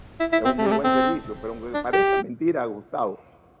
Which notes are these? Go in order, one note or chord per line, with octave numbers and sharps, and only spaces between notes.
E4
E4
C4
A3
G3
A3
C4
D4
G4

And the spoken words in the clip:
Es un muy buen servicio, pero aunque parezca mentira, Gustavo,